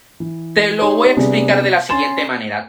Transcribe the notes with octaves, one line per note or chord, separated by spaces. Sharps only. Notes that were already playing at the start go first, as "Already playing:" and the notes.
E3
D#4 G4 C#5 C6
C3 G3 B3 C4 D4 G#4
C#4 G#5 C6 A6 E7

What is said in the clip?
te lo voy a explicar de la siguiente manera.